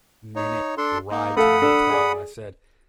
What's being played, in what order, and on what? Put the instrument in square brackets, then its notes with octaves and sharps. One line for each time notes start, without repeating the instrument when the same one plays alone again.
[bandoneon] D#4 C#5
D4 A4 C6
A#3 D#4
[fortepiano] A3 A4 F5 [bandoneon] F#5 B5 D#6
[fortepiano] D4 A4
G#4 D5